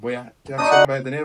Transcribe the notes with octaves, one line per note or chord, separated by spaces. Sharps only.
D4 D#4 C#6 D#6
F#5